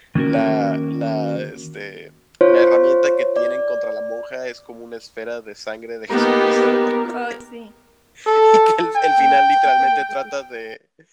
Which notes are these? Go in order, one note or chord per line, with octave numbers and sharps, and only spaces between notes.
D#3 A#3 C#4 F#4 A#4
F4 C5 C#5
D5
A#3 B3 D#4 G4 A#4
A4
G5